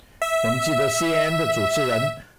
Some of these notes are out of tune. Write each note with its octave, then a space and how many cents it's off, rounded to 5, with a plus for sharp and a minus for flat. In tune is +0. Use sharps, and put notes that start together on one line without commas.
E5 -10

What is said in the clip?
我们记得 CNN 的主持人